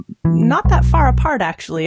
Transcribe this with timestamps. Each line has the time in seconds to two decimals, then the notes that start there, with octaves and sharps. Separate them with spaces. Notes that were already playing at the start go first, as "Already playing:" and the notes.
0.25 E3
0.65 B1